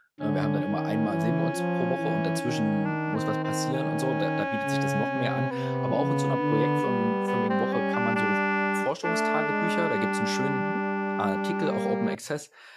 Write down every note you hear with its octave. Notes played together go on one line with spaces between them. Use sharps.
D3 C#4
D#3
E3
F3
E3
D#3
D4
C4
C4
C#4
C#3
C3
C3 B3
C#3
D3
G3
B3
C4
C#4
D4
D4
A3 D4
G#3
G3
A#3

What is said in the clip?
ne, wir haben dann immer einmal sehen wir uns pro Woche und dazwischen muss was passieren und so. Da, da bietet sich das noch mehr an. Aber auch mhm. in so einer projektförmigen Woche kann man so Forschungstagebücher. Da gibt es einen schönen mhm. Artikel, auch Open Access,